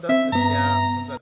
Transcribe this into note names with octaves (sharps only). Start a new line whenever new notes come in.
C4 E5
G2 B3 A#5